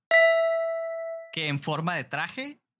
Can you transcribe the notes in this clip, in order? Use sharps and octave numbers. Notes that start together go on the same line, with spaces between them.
E5 B6